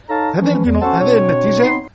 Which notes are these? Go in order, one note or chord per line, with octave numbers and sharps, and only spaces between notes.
D#4 A4 C#5 F5 A5 A#5
E3 F3 C#4
E2
C#4 F#4 A4 C5 F#5 A5
B2 C4 D4 C#5
B3 C4 D#4 C6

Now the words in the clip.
هذا هذا النتيجة